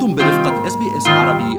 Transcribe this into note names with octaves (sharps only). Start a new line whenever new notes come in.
D#3 C4 F4
D#3 C4 F4